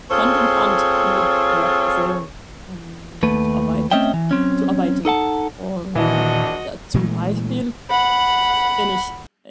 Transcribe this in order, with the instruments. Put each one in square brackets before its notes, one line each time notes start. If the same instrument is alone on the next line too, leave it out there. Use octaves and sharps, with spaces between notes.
[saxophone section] C4 F4 G#4 A4 C5 C#5
[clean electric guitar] D#2 A3 B4
A3 C4 C#4 D#5 E5 G5
E3
F#3 C4 C#4
D#4 A4 F#5 A5
[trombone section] A#1 D4 [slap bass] A#2 D#3 [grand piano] E3 [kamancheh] F#4 D#5
[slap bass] A#2 E3 G#3 A3
[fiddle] F#5 B5